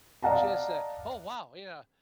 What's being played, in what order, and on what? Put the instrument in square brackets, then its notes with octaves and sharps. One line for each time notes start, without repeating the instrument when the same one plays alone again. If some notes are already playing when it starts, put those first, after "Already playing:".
[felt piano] D5 D#5 F5 F#5 A5 A#5